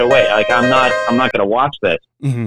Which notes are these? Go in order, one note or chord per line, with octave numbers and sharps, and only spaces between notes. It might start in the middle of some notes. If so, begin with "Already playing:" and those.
Already playing: C5
D#5
C5
D#5
C5
D#5
C5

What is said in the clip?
away like i'm not i'm not gonna watch this Mhm.